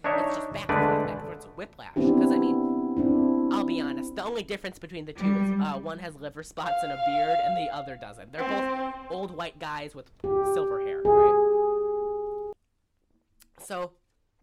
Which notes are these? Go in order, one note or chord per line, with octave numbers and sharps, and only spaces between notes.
D4 D#4 C#5 E5 G5
D3 G#3 A3 D4 B4 D5
B3 C4 D4 E4 G4
C4 D4 E4
G3
F5
C4
G4
G#4